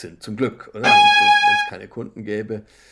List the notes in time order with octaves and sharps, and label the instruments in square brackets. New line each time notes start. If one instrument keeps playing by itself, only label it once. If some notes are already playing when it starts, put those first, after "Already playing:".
[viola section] G#5